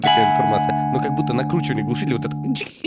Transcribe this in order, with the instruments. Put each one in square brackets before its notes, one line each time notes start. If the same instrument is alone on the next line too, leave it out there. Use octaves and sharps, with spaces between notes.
[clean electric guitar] D2 E5 B5 [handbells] F#5 G#5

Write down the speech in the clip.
такая информация, но как будто накручивание глушителя вот это...